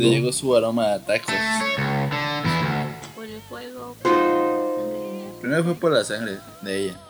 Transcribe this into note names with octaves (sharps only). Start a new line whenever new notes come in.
A3
C#5
C#2
D3
E2 E4
D2
D#4 F4 F#4 C5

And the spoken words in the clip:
Le llegó su aroma a tacos. Por el fuego, por la sangre de Nezuko. Primero fue por la sangre de ella.